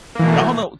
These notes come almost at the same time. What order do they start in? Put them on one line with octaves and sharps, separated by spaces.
A#3 E3 B2 A3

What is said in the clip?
然后呢，